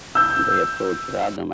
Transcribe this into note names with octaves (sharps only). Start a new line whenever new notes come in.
E6 G6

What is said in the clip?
And they approached Radom.